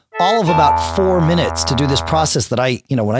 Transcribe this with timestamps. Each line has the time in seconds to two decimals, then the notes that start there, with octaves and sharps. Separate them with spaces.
0.13 A4 E5
0.47 E2 A#4 A5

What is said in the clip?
all of about four minutes to do this process that I you know when I